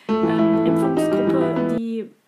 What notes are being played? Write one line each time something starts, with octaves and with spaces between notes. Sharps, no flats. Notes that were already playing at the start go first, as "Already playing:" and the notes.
A3
E3
E4
A3
E3
G4
D#4
G3
E3
E4
B3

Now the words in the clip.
ähm, Impfungsgruppe, die